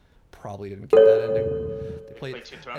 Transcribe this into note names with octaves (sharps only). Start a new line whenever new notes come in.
A4 C#5